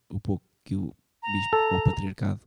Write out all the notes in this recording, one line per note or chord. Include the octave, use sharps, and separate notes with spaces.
A#5
A4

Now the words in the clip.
o pouco que o bispo ou o patriarcado